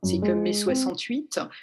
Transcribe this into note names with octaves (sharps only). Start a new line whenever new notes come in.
F#2
G#3
C4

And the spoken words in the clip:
C'est comme mai 68.